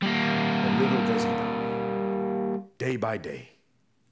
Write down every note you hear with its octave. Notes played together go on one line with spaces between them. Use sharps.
G3 A#3